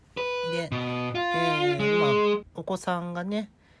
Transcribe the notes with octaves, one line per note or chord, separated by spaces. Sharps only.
B4
B2
F4
G#3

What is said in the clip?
で、えー、まあお子さんがね、